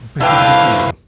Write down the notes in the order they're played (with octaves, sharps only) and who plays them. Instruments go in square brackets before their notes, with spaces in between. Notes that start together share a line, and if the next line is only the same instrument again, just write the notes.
[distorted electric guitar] C2 D3 [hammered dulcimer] E4 B4 [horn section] F5 [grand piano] G5 A5